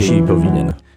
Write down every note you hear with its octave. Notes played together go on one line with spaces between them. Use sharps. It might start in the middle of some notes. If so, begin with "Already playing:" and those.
Already playing: F#2
E3
E3
F#2